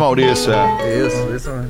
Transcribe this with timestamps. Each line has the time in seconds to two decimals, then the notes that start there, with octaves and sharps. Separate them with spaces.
0.10 E2
0.22 A4
0.27 B3 G#4
0.45 B2
0.53 A4
0.62 G#3
0.78 A3 C#5
0.95 D#4
1.04 B4
1.13 B2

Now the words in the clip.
Maurício, é. Isso, isso.